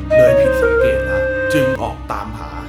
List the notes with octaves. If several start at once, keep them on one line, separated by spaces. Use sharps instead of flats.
D#5
C#5
C5
A#4
C5